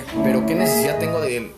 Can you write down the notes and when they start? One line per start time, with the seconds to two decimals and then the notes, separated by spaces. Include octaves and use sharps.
0.14 A#2 D3 A3 C#4 E4
0.55 G#3 A#3 G#4 E5
0.92 A2 D#3 D#5